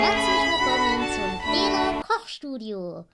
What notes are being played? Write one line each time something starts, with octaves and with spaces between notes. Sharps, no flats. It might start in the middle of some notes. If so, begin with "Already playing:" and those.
Already playing: A3 C#4 G#4
B5
D4 F#4 A4
A5
A3 D4 F#4 B5